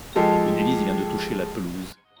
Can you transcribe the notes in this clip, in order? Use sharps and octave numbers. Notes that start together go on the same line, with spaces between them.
F3 G#3 G4 A4